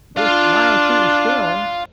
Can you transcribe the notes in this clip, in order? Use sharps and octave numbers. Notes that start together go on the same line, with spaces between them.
D4 F4 F5